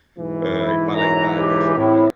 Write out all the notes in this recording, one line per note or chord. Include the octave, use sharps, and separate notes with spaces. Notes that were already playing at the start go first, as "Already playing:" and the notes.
B1 G#2 E3
E4
F#2 A#5
C#2 G4
A2 C4 E4